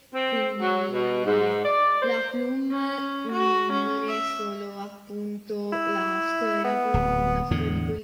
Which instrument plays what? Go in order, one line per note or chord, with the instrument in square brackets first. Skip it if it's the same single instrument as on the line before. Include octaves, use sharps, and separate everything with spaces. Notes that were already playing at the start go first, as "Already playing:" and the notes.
[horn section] C4
F#3
B2
G#2
D5
C5
[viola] C#4
F#4
C#4
E5
[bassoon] E4
B3
[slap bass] D1
E2 A2 D3